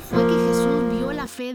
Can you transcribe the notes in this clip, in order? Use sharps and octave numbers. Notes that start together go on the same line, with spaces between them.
F3 A#3